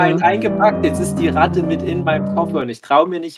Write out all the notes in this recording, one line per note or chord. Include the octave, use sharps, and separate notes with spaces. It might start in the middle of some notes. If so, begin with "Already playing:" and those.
A2 D5
E3 G3 D5
F2 D#5
D3 G3
F2
D3 F3
F2 D5
C#3 F3
G2 D#5
G3
E3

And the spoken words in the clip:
einen eingepackt, jetzt ist die Ratte mit in meinem Koffer und ich traue mir nicht